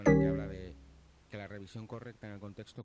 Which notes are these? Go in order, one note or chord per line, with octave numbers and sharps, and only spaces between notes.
C2 D#3 C#4 G4 C#5 B6